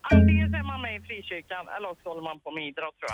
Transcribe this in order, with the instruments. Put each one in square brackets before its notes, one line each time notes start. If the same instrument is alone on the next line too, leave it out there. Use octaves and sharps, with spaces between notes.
[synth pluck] F2 G#3 A3 G6 A#6 D7